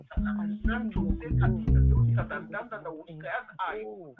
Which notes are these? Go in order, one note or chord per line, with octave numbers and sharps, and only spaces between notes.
G#3
A3
G3
E4
B1
A3
C2
A#2
A3